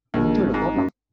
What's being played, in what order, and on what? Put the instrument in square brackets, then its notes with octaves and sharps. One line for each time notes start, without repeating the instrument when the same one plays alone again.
[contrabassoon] A#1 [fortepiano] D#2
[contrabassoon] G#1
[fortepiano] G#2
[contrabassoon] F#2